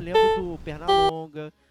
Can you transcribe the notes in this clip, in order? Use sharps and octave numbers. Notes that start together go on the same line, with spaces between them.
A4
G4